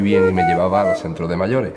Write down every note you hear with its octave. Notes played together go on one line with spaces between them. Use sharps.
A#4
F#5
F#5
E5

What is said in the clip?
bien y me llevaba a los centros de mayores.